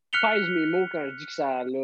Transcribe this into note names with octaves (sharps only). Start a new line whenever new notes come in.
F6 F#6 B6 C#7 F7 G7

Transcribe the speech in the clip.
pèse mes mots quand je dis que ça a